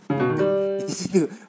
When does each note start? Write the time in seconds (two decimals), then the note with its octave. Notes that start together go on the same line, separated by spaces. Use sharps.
0.10 C#3
0.20 B2
0.29 D#3
0.39 G3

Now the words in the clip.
gitu. Di situ